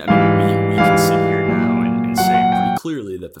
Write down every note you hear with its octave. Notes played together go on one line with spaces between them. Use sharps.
G#2 E3 G3 F5
G#2 E3 G3 F5
A#2 F#3
A#2 F#3 F#5
F#5
G5